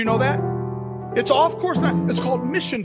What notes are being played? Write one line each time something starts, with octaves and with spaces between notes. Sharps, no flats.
E2 B2 G3 G#4
G4
F#4
F4
F#4
F4
F#4
F#4
G4
G#4
A4
F2 C#3 E3
B4